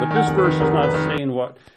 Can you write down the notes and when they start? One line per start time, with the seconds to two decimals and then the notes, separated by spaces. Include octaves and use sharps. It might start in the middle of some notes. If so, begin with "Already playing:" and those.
Already playing: D#3 G#5
0.11 D#3
0.16 F#5
0.27 F1
0.38 B4
0.44 D#3
0.60 F1 A#4
0.77 F1
0.83 B4
0.94 D#3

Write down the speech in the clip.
But this verse is not saying what